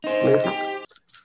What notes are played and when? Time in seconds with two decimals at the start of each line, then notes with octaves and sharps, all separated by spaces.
0.04 D#4 C5
0.44 G4